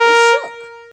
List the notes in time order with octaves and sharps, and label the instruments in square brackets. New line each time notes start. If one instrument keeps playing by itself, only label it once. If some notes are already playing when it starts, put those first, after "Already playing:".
Already playing: [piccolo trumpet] A#4